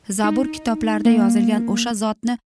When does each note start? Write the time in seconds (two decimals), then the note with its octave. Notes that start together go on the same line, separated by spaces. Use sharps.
0.24 D#4
1.05 A#3